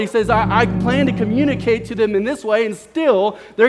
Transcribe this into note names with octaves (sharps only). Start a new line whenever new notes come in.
A#1 A2 D#3 F#3 G3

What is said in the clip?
He says, I, I plan to communicate to them in this way, and still they're